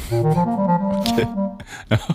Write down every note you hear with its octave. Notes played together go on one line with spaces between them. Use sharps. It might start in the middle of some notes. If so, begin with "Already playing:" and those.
A#2
D#3
F3
A#3
G3
F3
G3
A#3
A#3
G3